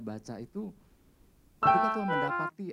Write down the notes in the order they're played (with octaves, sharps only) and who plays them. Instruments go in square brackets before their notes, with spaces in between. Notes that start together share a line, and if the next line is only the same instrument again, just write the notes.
[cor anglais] A3 [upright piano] G5 E6
[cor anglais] B4
F4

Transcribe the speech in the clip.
baca itu ketika Tuhan mendapati